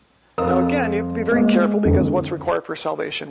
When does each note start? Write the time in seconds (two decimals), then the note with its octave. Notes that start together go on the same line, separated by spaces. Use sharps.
0.38 F2 A#4 D#6 E6
1.31 G#3 A#3 B3
1.85 F2 D3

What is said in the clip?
Now, again, you have to be very careful because what's required for salvation?